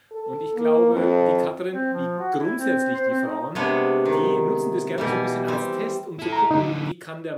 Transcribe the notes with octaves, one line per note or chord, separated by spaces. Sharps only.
A4
A#3
F2
C4
F3
F#4
E4
C4
C5
C4
D#4
C3 G#3 B3 D4 C#5
D#3
B2 E3 G3
G3 C4
E4 A4
A#5
D3 E3 D#4